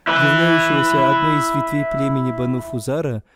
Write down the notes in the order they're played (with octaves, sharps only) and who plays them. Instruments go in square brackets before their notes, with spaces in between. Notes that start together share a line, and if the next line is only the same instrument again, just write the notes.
[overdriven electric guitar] E4 B4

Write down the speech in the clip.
являющегося одной из ветвей племени Бану Фузара,